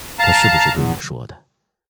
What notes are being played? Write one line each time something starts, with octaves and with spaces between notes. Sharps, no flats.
F5 A5 A#5
E2